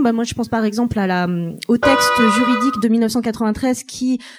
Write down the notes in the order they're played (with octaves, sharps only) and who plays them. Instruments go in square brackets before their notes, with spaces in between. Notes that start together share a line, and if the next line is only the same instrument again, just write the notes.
[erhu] B4 [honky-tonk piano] D5 C6 F#6 [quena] D#6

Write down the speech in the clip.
Bah, moi, je pense par exemple à la, au texte juridique de 1993 qui